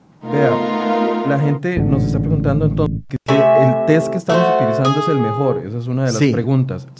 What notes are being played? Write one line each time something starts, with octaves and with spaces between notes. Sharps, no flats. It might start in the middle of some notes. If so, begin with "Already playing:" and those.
A3 B3 D#4 F4 A#4
A1 G#2 D3
C3 A3 E5 G#5
A3 F#4 C5
G#4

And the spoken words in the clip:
Vea, la gente nos está preguntando entonces que el test que estamos utilizando es el mejor. Esa es una de las preguntas.